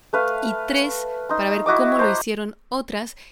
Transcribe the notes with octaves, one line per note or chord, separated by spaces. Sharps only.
A3 B4 F5
D#4 C6
E4 F#4 D#5 D6
C5 A#5